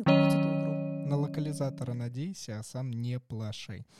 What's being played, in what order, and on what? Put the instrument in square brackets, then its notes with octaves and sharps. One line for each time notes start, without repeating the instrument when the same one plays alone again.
[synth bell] D#3 F#3 C#4 C#5 D#5 D#7